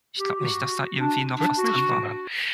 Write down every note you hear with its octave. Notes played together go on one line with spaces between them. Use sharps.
G4
F#4
D4
D4
F#4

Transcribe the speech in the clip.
Ich glaube nicht, mhm. dass da irgendwie noch Würde was drin war.